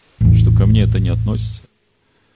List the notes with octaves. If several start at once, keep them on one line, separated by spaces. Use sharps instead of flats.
A1 E2